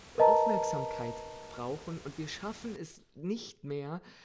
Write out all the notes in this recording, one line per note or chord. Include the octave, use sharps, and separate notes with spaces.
A#4 B4 D#5 A5 A#5